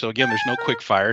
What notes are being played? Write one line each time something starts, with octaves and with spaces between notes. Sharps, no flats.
G5
A5
G#5
G5
A#4